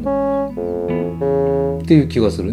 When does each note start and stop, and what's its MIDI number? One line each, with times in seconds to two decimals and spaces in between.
0.06 0.45 61
0.57 1.09 41
1.21 1.78 49